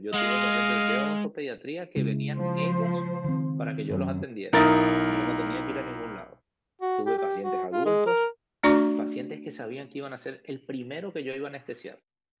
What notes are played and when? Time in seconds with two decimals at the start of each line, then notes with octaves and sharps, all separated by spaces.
0.14 G#3 D#5 F5
1.96 C#3 G#3 E4
2.36 F3 C5
3.24 D#3 C4
3.90 F#2
4.53 B1 D#4 E4 A#4 A6
6.82 F#4
7.06 G4
7.18 G4
7.44 F#4
7.73 F4
7.86 G#3
8.06 A#4
8.63 A3 D4 F#4 D5 A#5 C#6